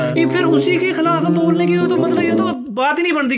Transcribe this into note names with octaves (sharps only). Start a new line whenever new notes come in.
C3
C#3
C3
D#3
F3
F3
F3
B2
C3
B2
G#2
A2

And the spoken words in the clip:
ਇਹ ਫਿਰ ਉਸੇ ਕੇ ਖਿਲਾਫ ਬੋਲਨੇ ਕੀ ਤਾਂ ਮਤਲਬ ਇਹ ਤਾਂ ਬਾਤ ਹੀ ਨਹੀਂ ਬਣਦੀ